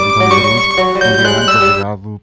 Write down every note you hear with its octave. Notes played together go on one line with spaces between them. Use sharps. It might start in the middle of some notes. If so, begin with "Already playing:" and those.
Already playing: G3 D6
F#3
G3 C#6
F#3
G3
F#3 G6
G3
G#3 F#6
G3 E6
G3